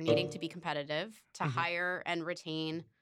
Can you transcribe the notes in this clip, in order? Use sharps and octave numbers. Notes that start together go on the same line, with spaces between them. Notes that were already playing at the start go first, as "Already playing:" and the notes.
A#2 D3